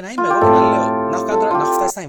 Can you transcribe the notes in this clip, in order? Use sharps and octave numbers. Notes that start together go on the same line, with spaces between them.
F4
G4
A2 A3 C4 A4
A4
F4 G4